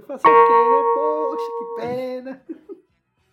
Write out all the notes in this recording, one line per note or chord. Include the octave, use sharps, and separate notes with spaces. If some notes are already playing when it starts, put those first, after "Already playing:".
A#4 A#5 C#6